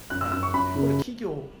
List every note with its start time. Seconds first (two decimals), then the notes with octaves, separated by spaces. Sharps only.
0.10 F#2 F#6
0.21 E6
0.32 F#2 E6
0.43 C#6
0.54 F#2 B5
0.75 C#3